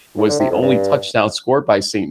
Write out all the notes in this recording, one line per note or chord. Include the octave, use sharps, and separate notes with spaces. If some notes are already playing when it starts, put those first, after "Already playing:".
A2
D3
C3
F2
G2